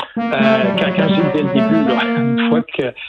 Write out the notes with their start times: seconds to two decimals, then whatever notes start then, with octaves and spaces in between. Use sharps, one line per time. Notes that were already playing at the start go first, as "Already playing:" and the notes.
0.17 A#3
0.39 A3
0.63 G3
0.74 F#3
0.86 F#3
0.98 G3
1.09 G3
1.20 F#3
1.43 F#3
1.55 A3
1.70 A3
1.85 A#3